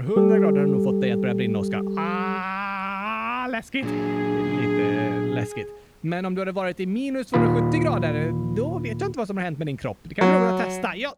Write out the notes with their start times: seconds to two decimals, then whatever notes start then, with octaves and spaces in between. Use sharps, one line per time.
0.16 G3 G4 A4
3.83 A#2 F#3 D4 G#4
7.34 D#2 A#2 D#3 A#3 F4 B5
10.21 F#3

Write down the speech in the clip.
hundra grader hade nog fått dig att börja brinna, Oskar. Ah, läskigt! Lite läskigt. Men om du hade varit i minus 270 grader, då vet jag inte vad som har hänt med din kropp. Det kanske är något att testa. Jag,